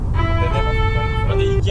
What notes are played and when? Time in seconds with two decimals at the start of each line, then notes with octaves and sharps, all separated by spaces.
0.15 E4
0.52 A4
1.27 G4